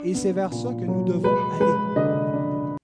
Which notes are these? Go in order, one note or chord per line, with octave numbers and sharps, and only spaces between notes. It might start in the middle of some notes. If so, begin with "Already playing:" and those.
Already playing: D4
B3
A#2
F#3
G#3 B4
G#3 B4
D3 D#5
D4